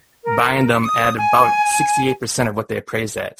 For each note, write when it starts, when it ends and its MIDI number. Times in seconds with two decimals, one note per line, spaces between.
0.23 0.67 70
0.81 1.13 87
1.18 2.10 80